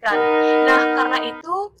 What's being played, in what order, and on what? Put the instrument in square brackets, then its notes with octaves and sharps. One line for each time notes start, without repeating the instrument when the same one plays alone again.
[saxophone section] B3 D#4 [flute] A#4